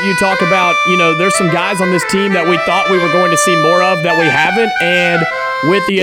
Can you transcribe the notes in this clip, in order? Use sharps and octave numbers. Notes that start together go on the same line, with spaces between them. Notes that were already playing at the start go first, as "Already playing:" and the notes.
Already playing: B4
C5
D5
D5
E5
C5
B4
C5
B4
A4
A4
G4
D5
E5
D5
D5
C5
D5
A5
G5
G5
F#5
F#5
G5
G5
F#5
E5
C5